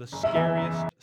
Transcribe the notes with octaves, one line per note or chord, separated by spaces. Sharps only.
F#1
E5
E2 E3 B3 E5
F#1